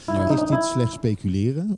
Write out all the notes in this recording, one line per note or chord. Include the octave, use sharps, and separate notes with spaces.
E4
E4
D#4
D#4
E4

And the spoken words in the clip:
Ja. Is dit slecht speculeren?